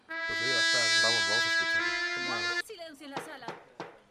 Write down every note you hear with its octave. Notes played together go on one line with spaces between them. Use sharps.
E4
F4